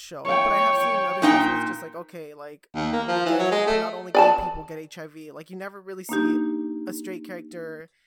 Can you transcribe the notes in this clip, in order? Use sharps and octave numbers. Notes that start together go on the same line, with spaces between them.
C#5 G5
A#2 D#4 G5
D#2
A#3
F3
E3
F#3
G#3
A3
D5 G#5 A5
A#3 D4 D#4 G4